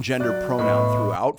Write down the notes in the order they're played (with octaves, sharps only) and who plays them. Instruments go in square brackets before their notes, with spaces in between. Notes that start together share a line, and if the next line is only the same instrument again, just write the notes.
[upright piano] F#3 D5 F#6
[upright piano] A2 B3 [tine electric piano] D#5 B5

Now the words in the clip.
gender pronoun throughout